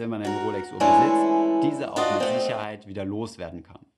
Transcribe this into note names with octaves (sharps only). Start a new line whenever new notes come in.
F#4 A#4
E3 G#3 A3 C#4 D4 E4
D4 F4 F#4 D5 D#5
A3 C4